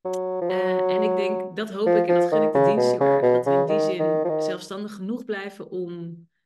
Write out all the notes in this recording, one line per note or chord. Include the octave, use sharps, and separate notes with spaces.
F#3
F3
F#3
F3
F3
D#3
C#3
B2
C#3
B2
C#3
D#3
D#3
F3
D#3